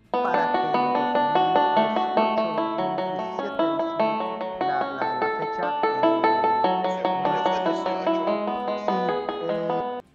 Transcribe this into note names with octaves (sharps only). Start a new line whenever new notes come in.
B3
D4
F#4
B3
D4
D4
F#4
D4
A3
F#4
A3
A3
E4
F#3
F#3
A3
C#4
E4
E4
A3
F#3
F#3
F#4
C#4
A4
A4
A4
D4
A4
E4
A4
A4
F#3
F#3
F#3
D4
F#3
E4
F#3
E4
G#3
B3
G#3
B3
G#4
G#4
G#3
B3